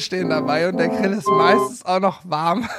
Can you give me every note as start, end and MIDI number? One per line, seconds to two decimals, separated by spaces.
0.19 0.57 34
0.19 0.57 60
0.72 1.07 57
0.72 1.07 59
0.72 1.07 60
1.26 1.63 48
1.26 1.63 56
1.26 1.63 67
1.26 1.65 84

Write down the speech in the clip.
stehen dabei und der Grill ist meistens auch noch warm.